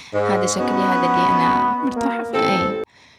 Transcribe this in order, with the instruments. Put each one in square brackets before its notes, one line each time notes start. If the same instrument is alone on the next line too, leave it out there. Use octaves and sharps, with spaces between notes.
[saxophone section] G#2
[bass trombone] B3 [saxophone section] C#4 D#4 F#4
[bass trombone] A#3
[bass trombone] A1 [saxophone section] C4 A4